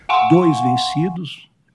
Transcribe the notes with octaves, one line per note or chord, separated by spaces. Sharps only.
F5 F#5 G#5 C6 C#6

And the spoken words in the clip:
dois vencidos,